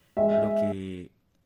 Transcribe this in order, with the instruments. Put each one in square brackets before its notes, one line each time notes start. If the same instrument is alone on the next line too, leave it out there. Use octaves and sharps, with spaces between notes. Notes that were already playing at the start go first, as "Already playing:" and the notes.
[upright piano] G#3 E5